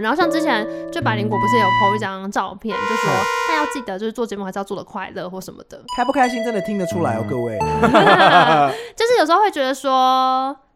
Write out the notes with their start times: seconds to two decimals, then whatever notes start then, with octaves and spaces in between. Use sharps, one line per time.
0.21 E4 C#5 D5
1.02 A#2
1.34 B5
2.71 A#4 B4 C6
5.88 B5
6.23 E5
6.91 G#2
7.60 D#2 A4 A5
8.01 D4 E4 A4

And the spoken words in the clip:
然后像之前就百灵果不是有 po 一张照片，就说大家要记得，就是做节目还是要做的快乐或什么的。开不开心真的听得出来哦，各位。就是有时候会觉得说。